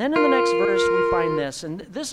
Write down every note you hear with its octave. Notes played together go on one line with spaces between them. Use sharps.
F4 A#4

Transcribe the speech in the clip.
then in the next verse, we find this. And this